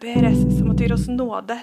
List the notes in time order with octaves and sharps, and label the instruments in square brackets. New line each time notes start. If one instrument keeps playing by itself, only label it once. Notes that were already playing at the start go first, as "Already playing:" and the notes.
[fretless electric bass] B1 D3 G3 B3